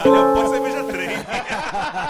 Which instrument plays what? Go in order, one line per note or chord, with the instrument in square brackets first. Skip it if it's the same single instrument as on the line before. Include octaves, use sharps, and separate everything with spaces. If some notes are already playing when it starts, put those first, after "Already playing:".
[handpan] C#4 A4 C5